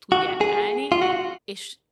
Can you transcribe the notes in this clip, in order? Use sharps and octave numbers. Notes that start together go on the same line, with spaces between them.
F#4
G#4
F4
F#4